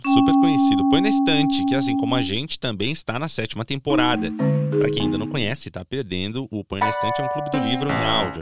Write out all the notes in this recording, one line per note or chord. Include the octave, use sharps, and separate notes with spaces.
C#4 G5
D#4
A3
D3 G#3 C4
D#4 G#4
B3 D#4
D5 F#5 B5
C4
A1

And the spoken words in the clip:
Super conhecido. Põe na estante, que assim como a gente, também está na sétima temporada. Para quem ainda não conhece e está perdendo, o Põe na Estante é um clube do livro em áudio.